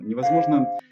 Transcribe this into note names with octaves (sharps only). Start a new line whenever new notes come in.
D4 G#4 C5 F5